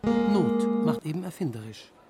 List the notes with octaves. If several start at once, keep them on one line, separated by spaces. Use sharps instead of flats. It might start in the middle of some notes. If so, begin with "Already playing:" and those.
G#3 A#3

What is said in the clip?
Not macht eben erfinderisch.